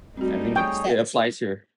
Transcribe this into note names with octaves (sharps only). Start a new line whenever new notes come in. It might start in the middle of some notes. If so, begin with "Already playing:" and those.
G3 A3 C4 D#4 F#4
G#4 C#5 G5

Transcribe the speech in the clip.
I think it, it applies here.